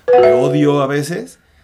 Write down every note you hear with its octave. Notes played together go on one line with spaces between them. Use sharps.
B4
F#5
F#4
E5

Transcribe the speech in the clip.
de odio a veces,